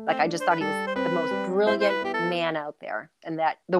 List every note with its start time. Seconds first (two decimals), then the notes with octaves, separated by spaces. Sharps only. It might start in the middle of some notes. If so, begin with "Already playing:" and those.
Already playing: A3
0.08 C4
0.25 D4
0.41 C5
0.50 B4
0.61 G3 A4
0.87 C5
0.96 C4 B4
1.31 G3
1.67 E4 C5
1.81 C5
1.89 B4
2.02 B3 G4
2.14 A4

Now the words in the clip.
Like I just thought he was the most brilliant man out there and that the